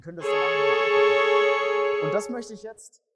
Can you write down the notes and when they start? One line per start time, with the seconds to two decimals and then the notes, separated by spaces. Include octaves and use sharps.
0.24 G#4 A4 C#5